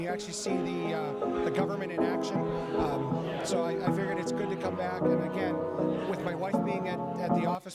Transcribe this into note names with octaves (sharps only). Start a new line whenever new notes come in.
G#3
C4 F4 G#4
G#3
C4 F4 G#4
E3
G#3 C4 E4 A4
E3
G#3 C4 E4 A4
E3
G3 B3
E3
G3 B3
F#2
D#3 F#3 B3
F#2
D#3 F#3 B3
C#3
F3 A3 C#4
C#3
F3 A3 C#4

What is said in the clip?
you actually see the uh, the government in action. Um, so I, I figured it's good to come back, and again, with my wife being at, at the office,